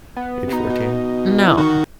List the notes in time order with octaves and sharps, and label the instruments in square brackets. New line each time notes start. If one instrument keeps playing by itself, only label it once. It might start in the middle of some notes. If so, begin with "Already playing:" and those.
[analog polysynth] B3
[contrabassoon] C3
[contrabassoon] B2 [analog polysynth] D#4
[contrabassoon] B2
E3
[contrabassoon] D#3 [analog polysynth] F#4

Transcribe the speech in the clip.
age 14. No.